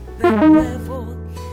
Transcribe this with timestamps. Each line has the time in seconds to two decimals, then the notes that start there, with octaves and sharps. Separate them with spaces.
0.24 F4
0.30 A3
0.36 G#3
0.41 D#4